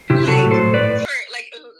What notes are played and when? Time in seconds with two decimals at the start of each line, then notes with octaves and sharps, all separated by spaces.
0.10 C3 E4 G4
0.28 F#3 F#4 A4
0.45 A2
0.51 A4 C5
0.62 A2
0.74 B4 D5
0.80 A2